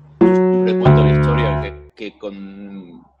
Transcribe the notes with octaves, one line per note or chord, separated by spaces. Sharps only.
F#3
D2